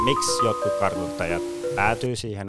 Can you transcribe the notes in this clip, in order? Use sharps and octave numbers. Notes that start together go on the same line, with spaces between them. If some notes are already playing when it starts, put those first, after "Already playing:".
Already playing: D4 F4 B5 C6
D#6
B4
D#6
D5
D4
F4
B4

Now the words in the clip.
Miksi jotkut kartoittajat päätyy siihen?